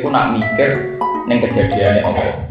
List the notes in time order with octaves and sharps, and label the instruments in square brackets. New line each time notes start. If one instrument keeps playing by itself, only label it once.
[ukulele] C#4
E5
F#4
B5
D#4
C#4
F5
D#5
A#5